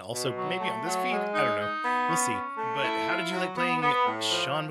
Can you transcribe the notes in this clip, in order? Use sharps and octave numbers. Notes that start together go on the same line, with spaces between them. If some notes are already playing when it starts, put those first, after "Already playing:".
B2
F#3
A3
F#3
G#3
D#4
D#4
B3
C#4
C#4
A3
E4
F4
F#3
B3
B3
A2
F3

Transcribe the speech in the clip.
also maybe on this feed. I don't know. We'll see. But how did you like playing Sean